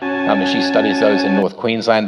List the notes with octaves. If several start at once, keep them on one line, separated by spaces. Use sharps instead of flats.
C#4 F#4 G#5 A5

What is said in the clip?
Um, and she studies those in North Queensland.